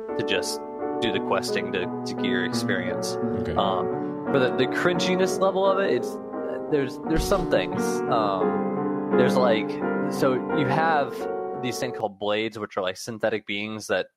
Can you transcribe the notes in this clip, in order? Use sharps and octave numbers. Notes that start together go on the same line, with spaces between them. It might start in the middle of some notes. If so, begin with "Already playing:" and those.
Already playing: A3
D4 F#4 A4
A3
D4 F#4 A4
B2
G#3 B3
B2
G#3 B3
A#2
F#3 A3 C#4
A#2
F#3 A3 C#4
D3
F#3 A#3 C#4 E4
D3
F#3 A#3 C#4 E4
G#3
C4 D#4 G4 A#4
G#3
C4 D#4 G4 A#4
D3
F#3 A#3
D3
F#3
A#3
D3
G3 C4 F4 G#4
D3
G3 C4 F4 G#4
D3
G3 C4 F4 A#4
D3
G3 C4 F4 A#4
A3
C#4 F#4 A#4
A3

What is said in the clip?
to just do the questing to to get your experience. okay Um, for the, the cringiness level of it, it's uh, there's there's some things. um, there's like so you have these things called blades, which are like synthetic beings that